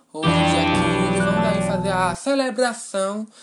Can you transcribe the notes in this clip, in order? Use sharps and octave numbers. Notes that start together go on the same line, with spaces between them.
F2 E3 D4 G4
B1
F#6
A5 E6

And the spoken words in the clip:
Hoje, dia 15, vamos aí fazer a celebração